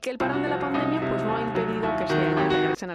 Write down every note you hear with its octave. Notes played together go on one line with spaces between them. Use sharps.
C2 F4
F#4
F3 F#4
F4
C2 D#4
C3 E4
D#2
F#3
D#2 E4
D#3 F#4
G#1 G4
F#4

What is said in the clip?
que el parón de la pandemia pues no ha impedido que este año a